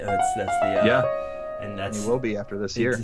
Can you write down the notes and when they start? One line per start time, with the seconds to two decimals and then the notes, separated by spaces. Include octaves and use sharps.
0.08 F5
0.19 F#5
0.48 F5
0.62 E5
0.76 D#5
0.90 D#5
1.03 C#5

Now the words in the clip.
That's that's the uh, yeah. And that's he will be after this year.